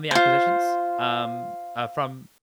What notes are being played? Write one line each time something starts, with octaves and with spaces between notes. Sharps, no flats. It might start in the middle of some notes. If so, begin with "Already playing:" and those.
F4 C5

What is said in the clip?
the acquisitions um, uh, from